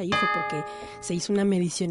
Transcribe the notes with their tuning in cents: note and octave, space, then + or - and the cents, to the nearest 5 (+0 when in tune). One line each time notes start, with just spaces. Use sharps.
G#4 +0 D5 +40